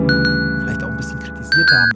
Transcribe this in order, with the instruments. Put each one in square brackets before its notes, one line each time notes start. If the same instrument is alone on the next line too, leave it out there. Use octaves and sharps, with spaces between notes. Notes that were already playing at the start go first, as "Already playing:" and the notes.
Already playing: [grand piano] D2 C#3 E3 G3
[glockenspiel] F#6
F#6
G6
F#6 G#6